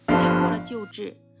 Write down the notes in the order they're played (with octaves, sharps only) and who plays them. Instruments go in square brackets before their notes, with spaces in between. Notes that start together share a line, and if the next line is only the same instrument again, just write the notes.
[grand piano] G1 G2 D3 F3 F5